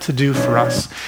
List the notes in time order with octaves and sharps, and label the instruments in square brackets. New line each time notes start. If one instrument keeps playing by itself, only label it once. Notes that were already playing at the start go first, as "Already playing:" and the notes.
[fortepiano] B1 E3 C#4 [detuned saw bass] B2 [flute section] D4 C#5
[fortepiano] D5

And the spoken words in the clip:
to do for us.